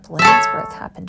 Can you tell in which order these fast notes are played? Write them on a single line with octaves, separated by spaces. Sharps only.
E5 A5 A4 C#5